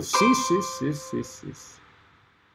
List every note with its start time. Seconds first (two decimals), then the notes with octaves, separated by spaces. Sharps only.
0.13 C5 C6 D6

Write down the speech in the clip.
Sí, sí, sí, sí, sí.